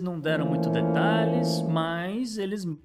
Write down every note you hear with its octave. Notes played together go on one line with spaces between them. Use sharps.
E3 F3 A3 A#3 C#4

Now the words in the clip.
não deram muito detalhes, mas eles